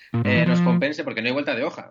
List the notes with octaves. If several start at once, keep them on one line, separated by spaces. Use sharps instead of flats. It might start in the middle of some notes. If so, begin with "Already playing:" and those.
A#2
G#2
E3
F3